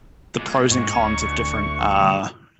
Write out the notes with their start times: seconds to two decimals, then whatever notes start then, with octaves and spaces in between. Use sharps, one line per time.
0.37 A#2 G#3
0.71 G#2 C#6
0.94 D1 C#4 D#4
1.21 D2
2.00 D3 E3 G3